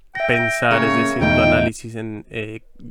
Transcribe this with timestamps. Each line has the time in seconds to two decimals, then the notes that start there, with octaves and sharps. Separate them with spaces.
0.15 E5 G5 A#6
0.71 C#3 A#3 A#4 C#5
1.21 E2 B2 D3 A3 D#4 F4 G5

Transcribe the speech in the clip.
pensar, es decir, tu análisis en eh,